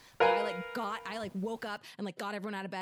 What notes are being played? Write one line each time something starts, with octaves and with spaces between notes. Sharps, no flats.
A#4 B4 F5 G#5 A#5